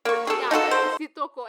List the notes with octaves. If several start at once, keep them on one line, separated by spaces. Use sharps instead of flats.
A#3 C#6
G#4 A4
D#4 F4 F#4 A4
C5